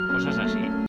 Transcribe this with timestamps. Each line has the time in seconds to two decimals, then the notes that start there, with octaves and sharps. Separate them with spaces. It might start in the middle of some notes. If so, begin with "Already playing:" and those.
Already playing: F#3 F6
0.09 C#4
0.27 A3
0.45 A3
0.62 C#4